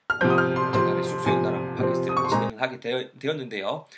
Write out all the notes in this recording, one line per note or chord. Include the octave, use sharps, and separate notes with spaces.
F6
C3 F3 C4 G6
D#6
F6
C6
C3 F3 C4 C6
C3 F3 C4 G#5
C3 F3 C4
D#6
C#6
C6
A#2 G#3 C4 A#5